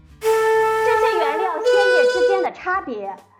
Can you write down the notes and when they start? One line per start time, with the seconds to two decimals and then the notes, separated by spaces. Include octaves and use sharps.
0.23 A4
1.65 B4